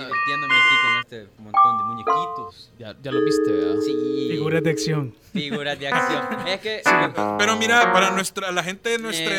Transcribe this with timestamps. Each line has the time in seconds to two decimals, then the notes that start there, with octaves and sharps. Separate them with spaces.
0.11 D6 A#6 D#7
0.51 C6 F#6 F7 G7
1.54 G5 D6
2.07 A4 F5 C6
3.11 D#4 G#4 A4
5.92 B3 C4
6.86 B3 D4 E4 F#4 G#4
7.18 G#2
7.81 F3 F#3 A#3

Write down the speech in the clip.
Divirtiéndome aquí con este montón de muñequitos. Ya, ya lo viste, ¿verdad? Sí. Figuras de acción. Figuras de acción. Es que. Sí. lo- Pero mira, para nuestra la gente de nuestra Eh.